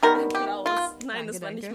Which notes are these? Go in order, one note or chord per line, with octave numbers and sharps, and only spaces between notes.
D#3 G3 B3 A#4
G4
F4